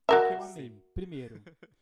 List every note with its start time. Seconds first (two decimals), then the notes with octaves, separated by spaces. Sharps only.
0.09 F#4 A#4 E5